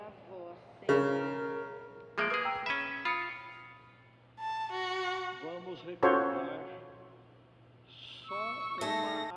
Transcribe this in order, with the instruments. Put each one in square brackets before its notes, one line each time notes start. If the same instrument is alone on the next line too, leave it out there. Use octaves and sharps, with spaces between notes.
[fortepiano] C#3 [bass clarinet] A#4
[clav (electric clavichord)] F3 G#3 A#3 [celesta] G#4 E5 D7
[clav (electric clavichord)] A#3 G#4 [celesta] B4 D#6
[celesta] G5 A#5 E6
[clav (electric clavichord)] C#4 E5 [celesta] B5 D#7
[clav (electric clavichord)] F4 [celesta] B5 D#6 C#7
[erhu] A5
F#4
[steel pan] C#4 F4 F#4 A4 C5 C#5
[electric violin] C#6 E6
[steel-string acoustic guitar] A3 G#4 [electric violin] D#4 A#6